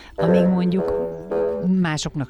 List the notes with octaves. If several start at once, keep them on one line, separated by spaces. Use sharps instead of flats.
G2
F2
E2
E2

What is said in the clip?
amíg mondjuk másoknak